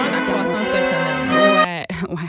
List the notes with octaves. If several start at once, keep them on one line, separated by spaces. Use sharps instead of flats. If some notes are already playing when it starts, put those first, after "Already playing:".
Already playing: D#3 A3 C4 B4
F#3 C4 C5
D#5